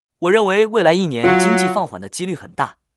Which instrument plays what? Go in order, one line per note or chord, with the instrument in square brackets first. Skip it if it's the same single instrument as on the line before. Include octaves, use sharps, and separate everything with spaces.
[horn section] F#3 [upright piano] F4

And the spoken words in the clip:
我认为未来一年经济放缓的几率很大，